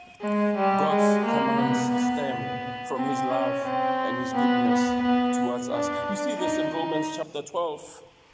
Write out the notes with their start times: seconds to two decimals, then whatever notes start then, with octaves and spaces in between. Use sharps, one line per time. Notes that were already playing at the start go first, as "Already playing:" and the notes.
0.21 G#3
0.56 G3
0.90 G#3
1.25 A#3
1.58 B3
1.92 B3
2.96 C4
3.30 C#4
3.65 C4
4.33 B3
4.68 B3
5.02 B3
5.71 D4
6.05 D4
6.40 D#4
6.74 D#4